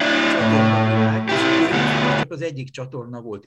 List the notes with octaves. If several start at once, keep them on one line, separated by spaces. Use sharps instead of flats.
D4 E4
A2
E4 G4
D2 B3